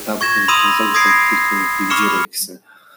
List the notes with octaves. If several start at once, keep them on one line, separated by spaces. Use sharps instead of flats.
C#6 G#6 A#6 E7
B5 C6 D#6 E6 D#7 E7
B5 D#6 G#6 A#6 C7 D7
B5 C#6 D6 F6 C#7 E7